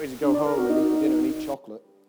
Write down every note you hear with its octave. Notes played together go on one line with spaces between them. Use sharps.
D4
D5
A#4
F#4
D#4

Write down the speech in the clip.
ready to go home and eat your dinner and eat chocolate